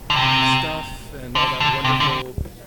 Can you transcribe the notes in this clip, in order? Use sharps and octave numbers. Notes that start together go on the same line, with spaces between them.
D3
C3
D3
D3
C3
D3